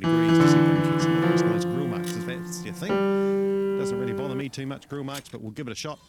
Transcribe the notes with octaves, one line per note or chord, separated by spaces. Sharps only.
E3
E3
D3
E3
E3
F3
G3